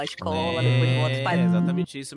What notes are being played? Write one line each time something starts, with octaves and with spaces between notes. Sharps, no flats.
F#2
B2
F3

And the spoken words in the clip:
a escola, é, depois volta para É, exatamente isso.